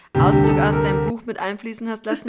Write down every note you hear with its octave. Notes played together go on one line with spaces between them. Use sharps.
D2 C3 G3 D4 G4
G4
A4
A#4